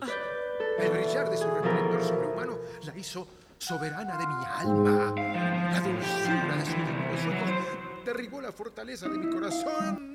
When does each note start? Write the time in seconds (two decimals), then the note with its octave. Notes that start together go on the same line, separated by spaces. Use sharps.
0.08 B4 D5 G6
0.60 A4
0.78 B2 E3
1.41 G#4
1.62 B2 E3 F3 E4 A4 A#4
3.67 F#5
4.10 F4
4.64 G#2 C4
5.18 F5
5.35 F3
5.53 F3
5.85 A2
6.03 G4
6.25 F3
6.41 D2
6.68 E3
6.86 C2
7.13 E3
7.31 F#3
7.48 C5
9.05 D#4
9.23 E4
9.51 F5
9.80 G3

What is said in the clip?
Ah. El brillar de su resplendor sobrehumano la hizo soberana de mi alma. La dulzura de sus divinos ojos derribó la fortaleza de mi corazón.